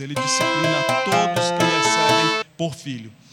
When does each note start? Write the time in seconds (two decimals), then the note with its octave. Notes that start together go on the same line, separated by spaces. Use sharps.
0.16 C4 C5
0.41 E4
0.64 E4
0.89 C4
1.12 F3
1.36 F3
1.60 E4 A4
1.85 A3
2.09 E4